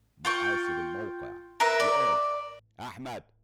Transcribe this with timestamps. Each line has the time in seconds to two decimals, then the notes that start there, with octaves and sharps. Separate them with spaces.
0.25 F4 G5 C#6
1.60 A#4 B4 E5
1.80 D5